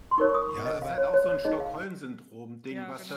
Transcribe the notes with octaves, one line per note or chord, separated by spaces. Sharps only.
C6
D#4 A#4 C#5 C#6
C#6
D#6
C#6
D#5
F5
C#5
C#5
C#5
D#4 G#4 C#5 D#5
F5